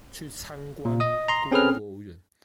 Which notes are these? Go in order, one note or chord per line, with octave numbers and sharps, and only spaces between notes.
A#2
D#5 D#6
A#5 C6
C4 C#4 G#4 A4 B4 F6